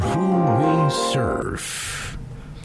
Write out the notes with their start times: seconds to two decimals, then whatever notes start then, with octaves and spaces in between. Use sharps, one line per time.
0.01 C#3 F3 G#3 G4
0.32 C#3 F3 G#3
0.47 A#4
0.62 A#2 G3 C5
0.78 C5
0.93 A#2 G3 C5
1.24 C3 G3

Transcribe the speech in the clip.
who we serve.